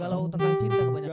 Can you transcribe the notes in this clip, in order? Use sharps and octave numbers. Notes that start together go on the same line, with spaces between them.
F3
E3
E3
D#3 G4
A#2
G4
B2